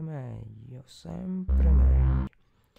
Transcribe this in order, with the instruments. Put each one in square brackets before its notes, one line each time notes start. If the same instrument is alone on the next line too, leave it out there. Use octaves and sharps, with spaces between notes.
[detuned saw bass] C2